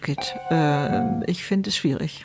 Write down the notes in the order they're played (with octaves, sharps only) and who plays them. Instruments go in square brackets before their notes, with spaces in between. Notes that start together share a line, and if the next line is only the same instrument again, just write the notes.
[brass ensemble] C5 F#5 [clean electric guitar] G5
[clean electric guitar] E2 G#2 A#3